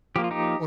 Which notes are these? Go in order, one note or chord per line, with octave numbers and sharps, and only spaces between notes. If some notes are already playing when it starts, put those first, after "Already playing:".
F3 A#3 G4
F4
D#4 G4